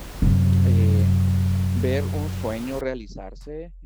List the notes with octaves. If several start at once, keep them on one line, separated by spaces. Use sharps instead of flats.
F#2 C3